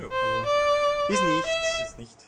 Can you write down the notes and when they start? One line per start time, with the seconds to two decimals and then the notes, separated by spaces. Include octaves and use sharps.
0.12 C5
0.45 D5
1.12 C5
1.46 E5